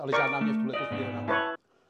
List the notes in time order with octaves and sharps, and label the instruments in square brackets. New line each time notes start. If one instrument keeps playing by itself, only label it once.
[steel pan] A#4 D5 C#6
[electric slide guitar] A3
[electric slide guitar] F4 D5 [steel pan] D#5
[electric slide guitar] G#2 B3 D4
[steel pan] E4 B4 C#5 [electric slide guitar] A5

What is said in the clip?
ale žádná mě v tuhle tu chvíli nenapadá.